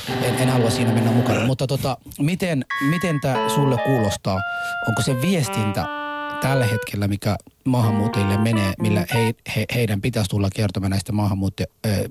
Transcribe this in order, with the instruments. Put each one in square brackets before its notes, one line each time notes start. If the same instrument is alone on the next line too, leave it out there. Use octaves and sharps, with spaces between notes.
[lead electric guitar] B2 G4
[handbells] C#6 G#6 A#6 B6
A3 A4 C#5 A5 B5
D5 D#5 G#5
[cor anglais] F5
C5
G3
D4
B4
[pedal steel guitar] A#3 G4
F4 G4 A#4
E4 D5
F3
F#5 A#5